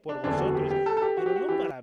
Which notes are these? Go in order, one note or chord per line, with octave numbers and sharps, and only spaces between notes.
D4
F#1 E2 D3 D4
F#4
G4
G4
A4
A4
G4
F#4
G4
F#4
E3 G4